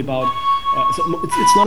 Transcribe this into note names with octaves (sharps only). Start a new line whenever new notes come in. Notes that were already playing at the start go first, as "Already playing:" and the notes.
C#6
B5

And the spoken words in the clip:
about uh, so it's, it's not